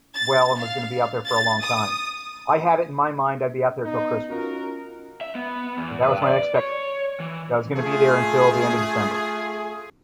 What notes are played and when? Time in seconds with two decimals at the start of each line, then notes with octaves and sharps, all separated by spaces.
0.15 A6
0.60 F5
1.26 A6
1.62 D#6
3.85 B3 D#4
4.30 C#4 F4 F#4 A#4
5.21 E5
5.35 B3
5.77 E2
6.04 B4
6.23 D5
6.56 C#5
7.20 E3
7.77 A3 F4 G#4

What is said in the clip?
well and was going to be out there for a long time. I had it in my mind I'd be out there till Christmas. But that was wow. my expectation. That I was going to be there until the end of December.